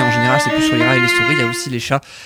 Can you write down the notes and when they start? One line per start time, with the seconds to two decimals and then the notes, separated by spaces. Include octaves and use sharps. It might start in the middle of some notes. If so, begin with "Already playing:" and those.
Already playing: D4
0.50 D#4
0.81 F4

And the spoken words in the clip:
En général, c'est plus sur les rats et les souris. Il y a aussi les chats,